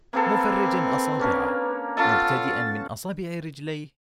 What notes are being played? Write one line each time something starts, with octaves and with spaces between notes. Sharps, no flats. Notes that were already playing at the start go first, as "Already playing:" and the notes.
A#3 C4 G#4 A4 B4
A#3 C#4 D4
B3 C#4 F4 A4 A6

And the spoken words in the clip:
مفرجا أصابعه مبتدئا من أصابع رجليه